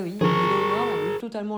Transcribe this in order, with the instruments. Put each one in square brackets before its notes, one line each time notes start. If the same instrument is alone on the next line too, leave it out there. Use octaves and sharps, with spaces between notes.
[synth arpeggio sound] D3 D#3 F3 [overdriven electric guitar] G#4 A#4 [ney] C#6